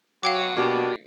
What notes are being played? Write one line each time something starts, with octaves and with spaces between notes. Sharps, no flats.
F#3 F#4 F5 G5 D6
B2 A#3 D4 F#4 G4